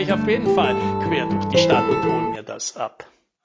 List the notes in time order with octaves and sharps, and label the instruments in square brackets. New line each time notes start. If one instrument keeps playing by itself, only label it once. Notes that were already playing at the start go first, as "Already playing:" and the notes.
Already playing: [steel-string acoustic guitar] D3
G2 A3
E3
G4
G2
A4
G2
E3
G2
E3 C5
A4
E3
A4
E3
A4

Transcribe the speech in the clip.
ich auf jeden Fall quer durch die Stadt und hole mir das ab.